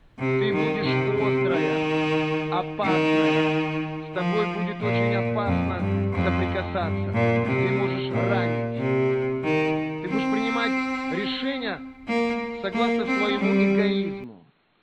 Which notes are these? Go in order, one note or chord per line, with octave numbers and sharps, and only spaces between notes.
C3
D#3
C3
C3
D#3
D#3
F3
A#2
F2
G2
F2
G2
A#2
C3
A#2
C3
D#3
C4
A#3
A#3
C4
G3